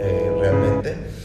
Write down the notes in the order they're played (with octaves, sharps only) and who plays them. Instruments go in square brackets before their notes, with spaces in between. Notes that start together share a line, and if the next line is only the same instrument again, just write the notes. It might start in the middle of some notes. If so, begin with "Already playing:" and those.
Already playing: [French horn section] G#2 G#3 E4 B4
[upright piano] C#3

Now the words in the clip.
realmente.